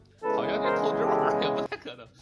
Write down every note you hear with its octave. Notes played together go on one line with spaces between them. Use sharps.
E2 C#3 E3 G#3 A4 B4
A#4 C5
G4 A4